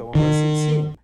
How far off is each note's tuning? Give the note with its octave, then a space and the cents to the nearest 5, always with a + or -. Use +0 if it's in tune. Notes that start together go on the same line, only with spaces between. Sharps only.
D#3 -40